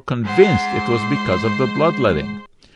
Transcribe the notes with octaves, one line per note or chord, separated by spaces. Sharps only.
G#3 C5 F#5 C6